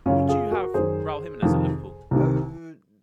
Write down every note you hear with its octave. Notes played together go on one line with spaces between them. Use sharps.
F#2 C#3 C#4 F4
F4 G#4
F#4 A#4
F#2 D#3 G#4 C5
F2 C3 D#3
C2 C3 D#3